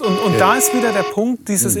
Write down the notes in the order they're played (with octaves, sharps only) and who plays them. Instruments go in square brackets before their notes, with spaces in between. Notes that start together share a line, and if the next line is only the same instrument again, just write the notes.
[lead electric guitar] F4 F#4 [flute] G#4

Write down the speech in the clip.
Und, okay. und da ist wieder der Punkt, dieses mhm.